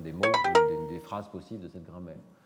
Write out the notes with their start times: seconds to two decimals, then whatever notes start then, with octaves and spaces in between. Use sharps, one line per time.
0.23 C#5
0.34 B5
0.44 G4
0.55 A#4